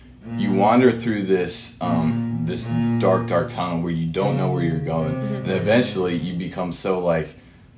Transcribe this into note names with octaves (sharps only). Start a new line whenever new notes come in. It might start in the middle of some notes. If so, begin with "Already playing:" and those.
A#2
A#2
A#2
C#3
C3
G#2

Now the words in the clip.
you wander through this um, this dark, dark tunnel where you don't know where you're going, and eventually you become so like.